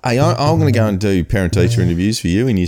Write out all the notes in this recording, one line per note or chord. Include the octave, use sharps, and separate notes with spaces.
A#2
A#2
G#2
G#2
A#2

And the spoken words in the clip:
Hey, I, I'm going to go and do parent teacher interviews for you in year